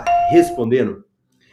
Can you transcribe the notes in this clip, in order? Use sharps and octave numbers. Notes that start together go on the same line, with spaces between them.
F5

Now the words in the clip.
tá respondendo.